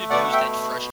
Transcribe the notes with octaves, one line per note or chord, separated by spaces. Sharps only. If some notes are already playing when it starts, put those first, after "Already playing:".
Already playing: A3
B2 D5 F#5
F#5
E5 G5